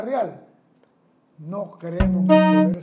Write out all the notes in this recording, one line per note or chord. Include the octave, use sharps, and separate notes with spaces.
F#3
D#4